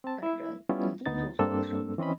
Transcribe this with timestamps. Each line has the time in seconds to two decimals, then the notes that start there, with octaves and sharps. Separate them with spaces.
0.04 C4 A5
0.23 E4 E5
0.69 G3 B3 C#4 E4 F4
1.06 D2 B3 D#4 A6
1.39 G2 A#3 C4 D4 A4 E6
1.98 E3 C4 C#4 D#5 B5